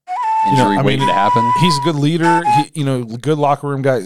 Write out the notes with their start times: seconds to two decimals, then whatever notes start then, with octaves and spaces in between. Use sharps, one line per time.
0.08 F#5
0.17 B5
0.23 A5
1.00 B5
2.24 A5
2.44 G#5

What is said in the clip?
injury I mean, waiting it- to happen? he's a good leader. He, you know, good locker room guy.